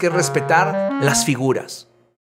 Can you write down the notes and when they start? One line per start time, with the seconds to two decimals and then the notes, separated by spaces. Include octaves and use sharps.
0.11 D#3
0.21 C#3
0.55 D#3
0.72 G3
0.89 C#4
1.07 A#3